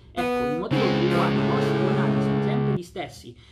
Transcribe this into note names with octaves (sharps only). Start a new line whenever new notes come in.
B3
F2 C#3 G#3 B3 C4
E3 F3
A2